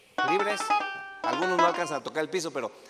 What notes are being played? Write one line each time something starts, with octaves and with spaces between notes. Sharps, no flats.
F#4
G#4
A4
G4
A4
G#4
G4
E4
F4
F#4
E4
F#4
F4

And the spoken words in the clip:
libres, algunos no alcanzan a tocar el piso, pero